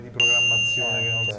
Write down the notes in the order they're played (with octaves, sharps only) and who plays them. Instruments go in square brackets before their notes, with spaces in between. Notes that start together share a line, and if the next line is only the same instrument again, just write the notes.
[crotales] F7